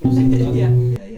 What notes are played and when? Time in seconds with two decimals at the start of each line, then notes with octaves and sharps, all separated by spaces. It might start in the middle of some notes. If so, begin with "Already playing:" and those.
0.04 B2 C4
0.25 B2
0.47 B2
0.69 B2